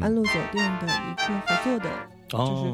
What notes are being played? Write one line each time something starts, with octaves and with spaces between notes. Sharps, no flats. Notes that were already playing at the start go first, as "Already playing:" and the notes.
A3 D#4 G4 C6
A3 D4 F4 A#5
C4 G4 A5
A3 D#4 G4 G5
A3 D#4 G4 F5
G3 A#3 D4 F4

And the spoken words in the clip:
安陆酒店的一个合作的，就